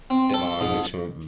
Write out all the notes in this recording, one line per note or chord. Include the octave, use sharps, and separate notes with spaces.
C4
A4
G#2